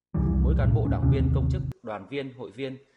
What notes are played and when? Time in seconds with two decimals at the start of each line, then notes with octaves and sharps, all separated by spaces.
0.14 C2 F2 E3 G3
0.58 B1 A2
0.85 D2 C#4
1.02 A1 D#2 C3